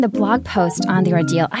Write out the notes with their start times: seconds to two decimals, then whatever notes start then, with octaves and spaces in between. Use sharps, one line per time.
0.13 G#3 C4 D#4 C5
0.36 E2
0.57 A4 F#5 G5 A#5
0.77 F3 G3 B3 D4 F5
0.93 D3 D#3 A3 G#4
1.19 C#3 C4 D#4 F6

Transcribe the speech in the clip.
the blog post on the ordeal, I